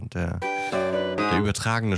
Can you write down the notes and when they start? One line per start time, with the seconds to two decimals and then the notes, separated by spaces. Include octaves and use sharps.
0.42 D4 G4 B4 G5
0.72 F#2 D5 E5 G5
0.92 D4 D#4 B4 D5
1.18 G#2 D#6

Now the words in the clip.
der, der übertragene